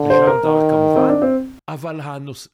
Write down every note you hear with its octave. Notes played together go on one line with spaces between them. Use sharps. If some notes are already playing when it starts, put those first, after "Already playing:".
Already playing: D3
C5
A#4
D#3
C4
D4
C4